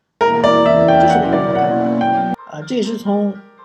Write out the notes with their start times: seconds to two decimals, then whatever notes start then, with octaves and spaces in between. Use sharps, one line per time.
0.21 E2 B2 A#3 E4 A#4
0.44 D5
0.65 E2 C#3 E3 A#3 C#4 E5
0.88 G5
1.10 B2 F#3 C#4 E4 A#4 F#5
1.33 D5
1.55 B2 A#3 C#4 E4 F#5
2.01 F#3 B3 G5